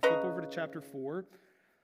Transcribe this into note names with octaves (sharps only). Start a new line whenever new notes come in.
C#3 B4 D#5 A#5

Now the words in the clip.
Flip over to chapter 4.